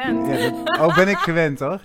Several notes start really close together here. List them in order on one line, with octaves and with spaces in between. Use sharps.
C4 E4 A#3